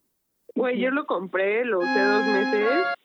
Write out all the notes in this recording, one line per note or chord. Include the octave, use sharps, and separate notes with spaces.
C4 G#5
C#5 F5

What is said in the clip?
Güey, yo lo compré, lo usé dos meses